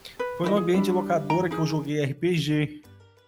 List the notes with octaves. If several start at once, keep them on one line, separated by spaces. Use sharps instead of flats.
B4
E3 F3 E4 C5 D#5
G#4
G3 D4 E4
E3 A#5 D7
D#4 G#4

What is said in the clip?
Foi no ambiente de locadora que eu joguei RPG,